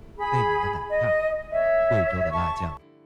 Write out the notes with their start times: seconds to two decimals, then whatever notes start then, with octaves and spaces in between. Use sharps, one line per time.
0.18 G#4 B5
0.90 D#5
1.52 C#5 E5
2.32 A5 C#6